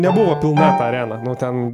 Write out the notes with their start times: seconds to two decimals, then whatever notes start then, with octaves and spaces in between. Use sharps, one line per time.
0.05 C#3
0.09 D3 A5
0.57 F#3 G5